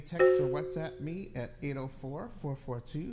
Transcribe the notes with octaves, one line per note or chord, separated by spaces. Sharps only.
F#4 C5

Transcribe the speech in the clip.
text or WhatsApp me at 804 442